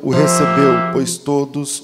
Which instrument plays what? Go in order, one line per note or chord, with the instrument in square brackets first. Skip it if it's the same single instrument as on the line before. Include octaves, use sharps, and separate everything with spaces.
[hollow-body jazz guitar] F3 [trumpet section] A#3 G4 E5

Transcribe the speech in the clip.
o recebeu, pois todos